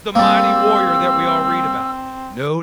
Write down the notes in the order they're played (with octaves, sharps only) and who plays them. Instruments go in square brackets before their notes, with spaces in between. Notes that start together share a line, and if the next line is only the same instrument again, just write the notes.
[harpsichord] G3 A#3 [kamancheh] C4 [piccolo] E6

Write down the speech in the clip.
the mighty warrior that we all read about. No,